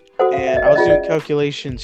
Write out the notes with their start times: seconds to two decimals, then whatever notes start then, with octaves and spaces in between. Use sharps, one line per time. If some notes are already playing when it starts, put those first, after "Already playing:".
0.19 F#4 A4 C5 F#5
0.33 F5
0.47 E5
0.57 D#5
0.66 D5
0.76 C#4 F4 G#4 D#5
0.90 D5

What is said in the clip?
And I was doing calculations